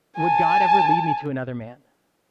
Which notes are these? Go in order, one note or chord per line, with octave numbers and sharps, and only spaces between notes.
G#5 A5